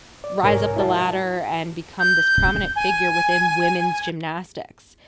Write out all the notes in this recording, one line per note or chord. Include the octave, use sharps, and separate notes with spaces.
D5
C2 G#2 A#4 C#5 G#5
E4 F#4 A5
G6
G#5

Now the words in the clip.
rise up the ladder and become this prominent figure within women's gymnastics.